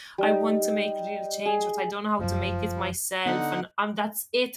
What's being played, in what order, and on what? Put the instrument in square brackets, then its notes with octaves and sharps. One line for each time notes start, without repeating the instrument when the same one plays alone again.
[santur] G3 D#4
G#4
[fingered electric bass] F1 F#2 [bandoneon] F3
[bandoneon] D3 D#4 F#5 [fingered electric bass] B3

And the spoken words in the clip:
I want to make real change, but I don't know how to make it myself. And um, that's it.